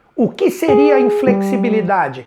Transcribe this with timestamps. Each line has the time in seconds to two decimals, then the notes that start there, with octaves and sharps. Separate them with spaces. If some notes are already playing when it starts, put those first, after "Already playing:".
0.68 G#4
1.27 G3